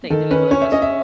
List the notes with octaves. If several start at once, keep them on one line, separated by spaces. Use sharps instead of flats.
D#3 A4
C#4 B4
C#4 C#5
E5
C#4 D#5
E5